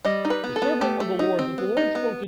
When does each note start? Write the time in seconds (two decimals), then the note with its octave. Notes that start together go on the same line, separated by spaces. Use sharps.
0.05 G3 D#5
0.25 D#4
0.30 B4
0.44 B3
0.56 A4
0.62 B3
0.81 A3 G4
1.00 A3
1.19 D#4
1.39 C4
1.58 B3
1.77 D#4
1.95 B3